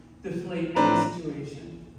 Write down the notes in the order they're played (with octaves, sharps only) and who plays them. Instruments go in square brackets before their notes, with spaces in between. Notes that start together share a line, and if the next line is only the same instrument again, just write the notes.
[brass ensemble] A2 A#5 [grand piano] C4 D4 B4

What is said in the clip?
deflate any situation.